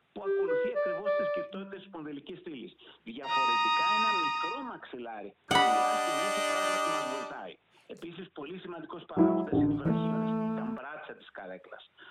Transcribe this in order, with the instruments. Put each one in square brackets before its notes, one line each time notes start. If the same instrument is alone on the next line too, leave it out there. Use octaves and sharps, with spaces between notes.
[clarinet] G4
B4
D5
D5
G3
[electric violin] A#5 D#6
[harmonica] G3 D4 D#5 [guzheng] F#5 B5
[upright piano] F#3 G#3 E4
A1 D3
[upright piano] E3 [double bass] A3